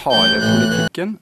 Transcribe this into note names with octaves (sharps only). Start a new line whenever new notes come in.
A1 A2 E3 G6
A1 A2 E3 F#6
A2 E3